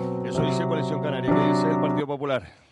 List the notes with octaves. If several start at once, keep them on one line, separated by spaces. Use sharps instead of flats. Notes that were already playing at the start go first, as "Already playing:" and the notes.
Already playing: B2 F#3 C4
C3 F#3
C3 F#3 D4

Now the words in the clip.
Eso dice Coalición Canaria. ¿Qué dice el Partido Popular?